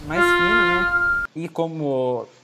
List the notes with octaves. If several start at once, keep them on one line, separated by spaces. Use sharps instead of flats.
F4 F6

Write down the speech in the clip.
mais fino, né? E como